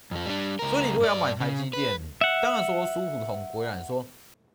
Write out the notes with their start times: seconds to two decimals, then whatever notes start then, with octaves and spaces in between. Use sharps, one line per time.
0.11 F2 F3
0.26 G3 D4
0.59 C#2 A#4
1.00 G2 D5
1.40 C#3
1.73 B4
2.21 E5 F#5